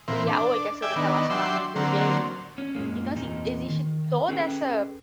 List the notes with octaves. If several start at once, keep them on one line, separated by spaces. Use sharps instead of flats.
A#2 E3 C4
D4
D5 E5 G5 G#5
D#3 B3 D4
F#3 D4 E5 G5 C6
D3 F#3 A#3 C4
C#4
F#2 A#2 G#3 A#3
E2 A#2 C4 D#4 D#5 G#5
D#3
C#4 G#4 A4 B4 G5